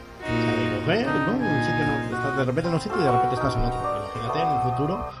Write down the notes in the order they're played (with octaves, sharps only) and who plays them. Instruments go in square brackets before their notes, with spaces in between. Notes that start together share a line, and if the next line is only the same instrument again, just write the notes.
[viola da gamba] A#2 D#4 F#4
[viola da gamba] D3 [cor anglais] D#4
[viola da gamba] A#2 D#4 [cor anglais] G#5
[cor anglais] F#4
[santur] C4 B5
F4 F#4 A4
F#4 B4 C#6
C#4 D#4
D5
A3 B3